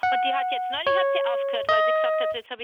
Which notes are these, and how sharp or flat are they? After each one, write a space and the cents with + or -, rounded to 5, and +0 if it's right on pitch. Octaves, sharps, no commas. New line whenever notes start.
F#5 -10
C#5 -10
D#5 +15